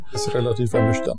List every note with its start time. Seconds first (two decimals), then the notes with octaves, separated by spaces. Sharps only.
0.15 G#4
0.74 C4 E4 C5 B6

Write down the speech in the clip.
Nein, ist relativ ernüchternd.